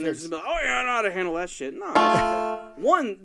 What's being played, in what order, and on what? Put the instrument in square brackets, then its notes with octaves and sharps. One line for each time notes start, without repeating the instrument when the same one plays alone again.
[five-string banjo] A3 F4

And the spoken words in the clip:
get they're fixed. just like, oh yeah, I know how to handle that shit. No, that's, that, one.